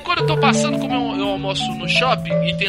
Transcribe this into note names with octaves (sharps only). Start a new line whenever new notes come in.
D3 A4
A4
A3
D5
C#4
E5
C#4 F#5
C#4
D3
A3 F#5
E3
E5
E3
E3 D5